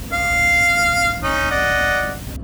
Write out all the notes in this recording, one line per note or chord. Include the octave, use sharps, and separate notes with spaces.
F5
C#4 D#4
D5 D#5 F#5